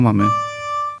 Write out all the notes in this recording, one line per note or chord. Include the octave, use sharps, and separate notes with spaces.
D5 D6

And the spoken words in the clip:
Mamy